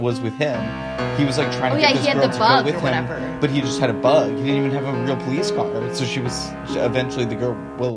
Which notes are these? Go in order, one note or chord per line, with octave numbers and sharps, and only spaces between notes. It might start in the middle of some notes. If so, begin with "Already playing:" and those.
C4
C2
B2
B2
C4
B2
C2
C4
C#3
C#3
G#3
F3
G#3
F3
C#2
C#3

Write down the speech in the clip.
was with him. He was like trying Oh, to yeah, get this girl to go with him, whatever. but he just had a bug. He didn't even have a real police car. So she was eventually the girl. Well,